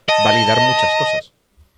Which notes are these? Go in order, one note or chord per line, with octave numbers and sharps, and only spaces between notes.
D#5 A5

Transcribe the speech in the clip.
validar muchas cosas.